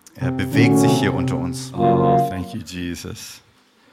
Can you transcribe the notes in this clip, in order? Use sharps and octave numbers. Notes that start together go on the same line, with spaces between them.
C3
A#2 D#3 A3 C#4 F#4
C3
C#3 F#3 A#3 F4